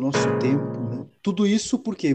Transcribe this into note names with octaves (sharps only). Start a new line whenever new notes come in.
A#2 C#3 F3 G#3 B4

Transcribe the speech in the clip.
nosso tempo, né? Tudo isso por quê?